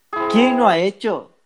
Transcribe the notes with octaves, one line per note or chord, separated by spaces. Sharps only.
C4 E4 G#4